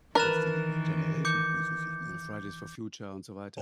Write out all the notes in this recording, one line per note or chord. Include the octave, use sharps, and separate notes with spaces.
D#3 E3 A#4 B4 F#6 A6 E7
D6 G6 C#7